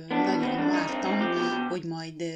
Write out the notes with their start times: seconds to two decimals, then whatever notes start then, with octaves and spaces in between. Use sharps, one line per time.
0.11 B3 D4
0.26 B2
0.42 B3 C4
0.58 C2 D4
0.73 G2 D#4
0.89 C4
1.05 C4 D#4
1.21 F3 G4
1.37 B2 G4
1.52 B2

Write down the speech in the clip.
nagyon vártam, hogy majd